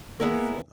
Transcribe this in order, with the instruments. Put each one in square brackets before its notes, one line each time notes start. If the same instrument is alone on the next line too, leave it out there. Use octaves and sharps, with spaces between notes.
[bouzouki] G#3 B3 E4 A#4 [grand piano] A#3